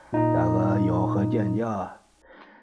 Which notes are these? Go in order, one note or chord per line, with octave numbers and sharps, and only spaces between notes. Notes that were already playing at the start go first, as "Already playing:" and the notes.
A#2 D#4